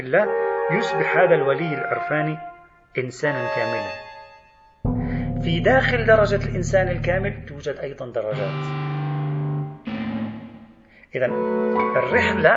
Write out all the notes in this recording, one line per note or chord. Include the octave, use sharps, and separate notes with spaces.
G4 A#4 C#5 G#5
F4
G#4 C#5 D#5 A5
D1 D#2 F3 B3
D2 G4
D#2 A2
F#3 A3 B4
B5 C#6 C#7
F2 G3 A3 A#5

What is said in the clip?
الله يصبح هذا الولي العرفاني إنسانا كاملا. في داخل درجة الإنسان الكامل توجد أيضا درجات. إذا الرحلة